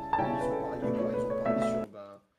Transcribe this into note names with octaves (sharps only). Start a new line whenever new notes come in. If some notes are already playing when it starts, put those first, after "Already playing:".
Already playing: C#3 G3 C#4 E4 A5
A5
C#3 G3 C#4 E4 G5
B4
A4
B2 A3 D4 B4
C#5
B4
C#5
B2 A3 D4 E5
E5